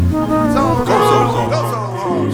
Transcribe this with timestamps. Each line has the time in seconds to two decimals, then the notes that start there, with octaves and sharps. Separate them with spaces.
0.10 D#4
0.28 D#4
0.46 D4
0.63 E4
0.75 B3
0.87 B3
0.99 A#3 G#4
1.08 B3
1.17 C#4
1.26 B3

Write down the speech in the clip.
So Go so hard.